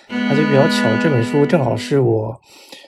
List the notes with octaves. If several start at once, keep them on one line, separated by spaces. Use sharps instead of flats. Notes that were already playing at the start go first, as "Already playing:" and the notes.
G#3 B3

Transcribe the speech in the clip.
而且比较巧，这本书正好是我